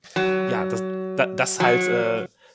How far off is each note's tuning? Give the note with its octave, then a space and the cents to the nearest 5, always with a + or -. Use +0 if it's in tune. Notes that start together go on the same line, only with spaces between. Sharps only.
F#3 +25
F#3 -25